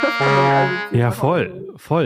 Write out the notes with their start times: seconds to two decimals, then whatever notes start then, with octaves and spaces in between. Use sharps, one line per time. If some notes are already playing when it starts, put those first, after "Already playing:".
Already playing: A#3
0.20 C#3
0.51 G#3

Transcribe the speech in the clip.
von dem Reiseziel Ja, voll, voll.